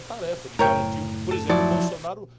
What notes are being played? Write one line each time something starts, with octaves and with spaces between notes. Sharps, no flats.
F#1 A2 A#4 C#5 G5
A4
F3 F#3 E4 D5